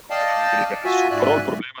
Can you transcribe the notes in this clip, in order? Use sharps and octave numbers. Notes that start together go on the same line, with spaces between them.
D5 D#5 F5 G5 A5
F4 F#4 E5 G#5
G#2 D5 E5 G#5 F#6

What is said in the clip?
completamente diverso. Però il problema